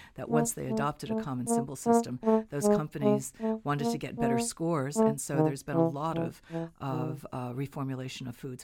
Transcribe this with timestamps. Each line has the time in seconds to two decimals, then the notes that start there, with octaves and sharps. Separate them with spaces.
0.30 A#3
0.69 A3
1.08 A3
1.47 A#3
1.86 A#3
2.24 A3
2.63 G#3
3.02 G#3
3.41 A3
3.80 A#3
4.18 A#3
4.96 A3
5.34 D#3
5.74 E3
6.12 E3
6.51 E3
6.90 D#3